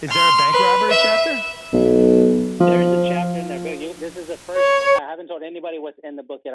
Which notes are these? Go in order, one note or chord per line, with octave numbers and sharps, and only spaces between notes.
C6 F6
B4
E5
B1
F3
C#5